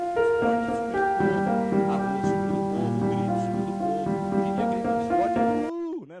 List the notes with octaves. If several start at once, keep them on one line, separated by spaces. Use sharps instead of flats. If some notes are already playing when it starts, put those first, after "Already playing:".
Already playing: F4
A#4
A#3
A#3
G4
G3
A#3
G3
G4
G3
G3
A#2
G3
F4
G3
F4
G3
G3
A#3
A#3
F4
A#3